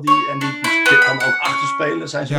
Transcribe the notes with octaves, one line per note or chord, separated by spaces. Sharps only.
C#5
D4
E4
B3
B5
F#5
C#4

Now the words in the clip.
Die, en die, die kan ook achter spelen. Daar zijn ze Ja.